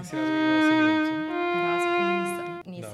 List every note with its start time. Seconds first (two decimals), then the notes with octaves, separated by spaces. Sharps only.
0.12 D#4
1.30 F4